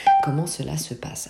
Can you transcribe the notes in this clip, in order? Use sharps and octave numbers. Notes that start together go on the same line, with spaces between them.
G5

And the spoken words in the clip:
comment cela se passe.